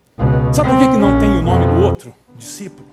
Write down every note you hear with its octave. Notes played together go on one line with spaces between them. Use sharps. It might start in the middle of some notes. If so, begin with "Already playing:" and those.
C#2 B2
C4
A#1 C#4
F2 B2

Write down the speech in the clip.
Sabe por que, que não tem o nome do outro discípulo?